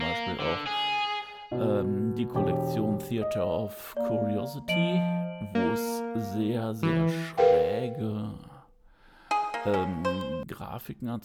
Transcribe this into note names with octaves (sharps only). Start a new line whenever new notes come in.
A#3
D3
G#4
B2
E1 G4
D#5
A#3 D5
F3 D#5 D7 F#7
A#3
E3
G#4 A#4 B4 F5 G5
G#4
A#3
C#4
C5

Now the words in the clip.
Beispiel auch ähm, die Kollektion Theater of Curiosity, wo es sehr, sehr schräge ähm, Grafiken hat.